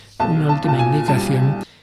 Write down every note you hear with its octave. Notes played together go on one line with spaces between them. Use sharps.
B1 A5
A5
A#2 A5
G#5
G3 A5